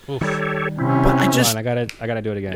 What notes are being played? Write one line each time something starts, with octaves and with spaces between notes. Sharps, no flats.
D#3 G3 G4 A4 C#5
C3 C4 C#4 E4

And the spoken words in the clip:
Oof. But I Hold just on, I gotta, I gotta do it again.